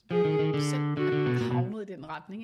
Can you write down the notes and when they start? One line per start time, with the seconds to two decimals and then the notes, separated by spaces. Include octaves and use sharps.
0.11 F3 G#4
0.25 D#3
0.39 D#3
0.54 D3
0.97 D3 F#4
1.12 D3
1.26 B2
1.41 A#2
1.51 B2